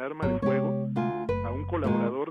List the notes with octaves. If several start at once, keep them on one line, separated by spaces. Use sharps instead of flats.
G#1 C#3 F#3 B3
C3 G#3 B3 G4 C#5
D2 F4 G#5
F#1 B4
A#2 D#3 G#3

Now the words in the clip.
arma de fuego a un colaborador